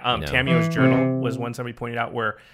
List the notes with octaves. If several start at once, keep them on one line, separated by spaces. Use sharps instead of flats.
E3
C3